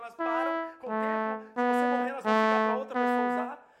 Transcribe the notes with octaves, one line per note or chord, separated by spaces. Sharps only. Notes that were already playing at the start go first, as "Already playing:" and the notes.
E4
A3
B3
A3
B3